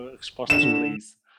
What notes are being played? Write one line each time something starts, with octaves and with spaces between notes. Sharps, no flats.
D3 E7